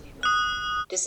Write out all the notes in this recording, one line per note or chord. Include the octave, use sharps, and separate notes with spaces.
D#6 F#6